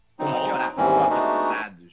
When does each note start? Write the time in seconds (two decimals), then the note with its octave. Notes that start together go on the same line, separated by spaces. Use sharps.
0.19 F#3 C4 D#4
0.77 D#2 G#2 E3 G3 C4 C#4
1.10 G#3 A3 B3 D4 D#4 F#4